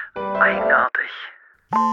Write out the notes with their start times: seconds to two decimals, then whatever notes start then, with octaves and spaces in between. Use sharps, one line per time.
0.16 G3 B4 D5
0.35 C5 E5
0.45 G3
0.53 D5 F5
0.59 A3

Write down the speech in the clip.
Eigenartig.